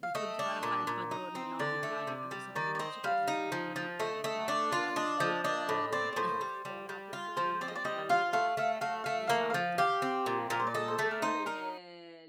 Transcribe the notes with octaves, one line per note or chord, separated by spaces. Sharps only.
F5
A3 D#5
D4
A#2
A#2
D#4
C4
D3 D5
A3
C3
G3
D#3 D5
D5
C4 D#5
G3 F5
D#4
F3
F3
A3 D#5
A3 D#5
D4 D5
F4 D5
D4 D#5
F3 D#5
D4 D#5
A2
C4 D5
D5
A2 C5
G3
G3
G3
F4
F3 C5
C4 D5
D#5
D5
G3 D#5
F4 F5
A3 F5
A3 F5
A3 F5
A3 F5
A#3 F5
F3 F5
G4 F5
C4
A#2
A#2 A#4
C5
D5
A4 D#5
C5
A3 D5
A#4
D#4 C5
D#4 A#4